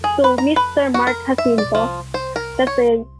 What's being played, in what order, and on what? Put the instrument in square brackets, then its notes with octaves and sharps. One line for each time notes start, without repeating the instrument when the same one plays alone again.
[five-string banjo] G#4
B4
A#5
B4
F#4
A#4
E5
D5
F3
C5
A#4
C#5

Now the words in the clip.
to Mr. Mark Jacinto kasi